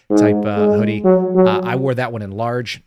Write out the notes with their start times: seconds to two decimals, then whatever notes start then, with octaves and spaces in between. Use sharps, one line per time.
0.10 G#2
0.57 G#3
1.05 F#3
1.35 F#3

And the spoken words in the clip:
type uh, hoodie. Uh, I wore that one in large.